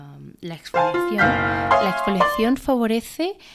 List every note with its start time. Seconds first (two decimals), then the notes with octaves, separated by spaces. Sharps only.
0.74 C5 F5 G#5 A5
0.94 F4
1.18 F#1 B1 F5 F6 G6 B6
1.71 C#5 E5 F5 G#5 C6 D#6
2.20 D5 C6